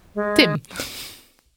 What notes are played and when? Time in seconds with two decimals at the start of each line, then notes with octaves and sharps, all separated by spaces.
0.15 G#3